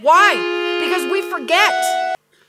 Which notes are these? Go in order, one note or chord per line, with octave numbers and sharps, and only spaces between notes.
F4 G#4
E5 F#5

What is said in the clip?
Why? Because we forget.